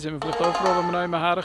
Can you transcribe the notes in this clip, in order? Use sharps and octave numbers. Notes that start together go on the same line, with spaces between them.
A3
A#3
G#4
F4
A4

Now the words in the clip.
sind wir vielleicht auch froh, wenn wir noch immer her